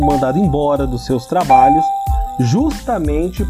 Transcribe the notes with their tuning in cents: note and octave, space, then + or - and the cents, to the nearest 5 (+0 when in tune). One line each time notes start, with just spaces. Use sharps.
G5 -10
G5 +10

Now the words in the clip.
mandadas embora dos seus trabalhos justamente